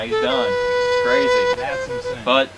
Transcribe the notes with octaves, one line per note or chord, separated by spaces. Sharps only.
A4
C5
B4
B4
D5
C5
B4
B4